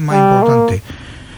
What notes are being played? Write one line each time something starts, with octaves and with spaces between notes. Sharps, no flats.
G3
A#3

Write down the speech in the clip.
más importantes.